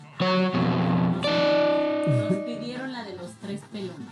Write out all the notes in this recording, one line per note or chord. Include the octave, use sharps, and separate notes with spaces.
F#3 C#5
F2 B2
D#4 D5